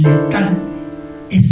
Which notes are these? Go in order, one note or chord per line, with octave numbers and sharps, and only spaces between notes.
D#3 D4 E4 A4 C5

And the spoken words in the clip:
letal es